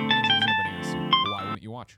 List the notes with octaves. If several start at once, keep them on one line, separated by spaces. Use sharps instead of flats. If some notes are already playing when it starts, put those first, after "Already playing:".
Already playing: D3 A3 C4
A5
A5
G5
G5
A5
D3 F3 A3 C4
C6
D6
D3 F3 A3 C4 E6